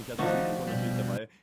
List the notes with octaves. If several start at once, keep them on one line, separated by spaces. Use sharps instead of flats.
D#3 F3 A3 D4 D#4 F#4
B2 G3